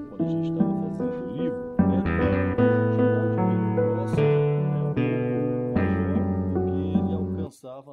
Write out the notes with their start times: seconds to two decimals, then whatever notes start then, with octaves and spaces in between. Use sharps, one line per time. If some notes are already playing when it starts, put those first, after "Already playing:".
Already playing: D4
0.20 E3
0.60 G3
0.99 B3
1.39 B3
1.79 F#2 G3
2.05 E2
2.18 G2 B3
2.32 F#2
2.58 A2 B3
2.99 B3
3.38 F#3
3.77 B4
4.13 E3
4.17 D3 A3
4.57 F#3
4.96 B2 D3
5.36 D3
5.76 F#2 G3
6.15 G3
6.55 F#4
6.95 G3